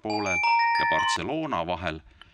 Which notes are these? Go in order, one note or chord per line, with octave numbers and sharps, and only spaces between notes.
G#5
D7
A#5
A#6
A6
C6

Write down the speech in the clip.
poolel, ja Barcelona vahel,